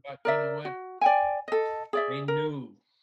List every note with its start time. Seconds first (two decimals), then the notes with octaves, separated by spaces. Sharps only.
0.25 A#4 D5 E5
0.65 F#4
1.01 D5 G5 G#5
1.48 A4 D#5
1.93 G#4 D5 E5
2.28 A#4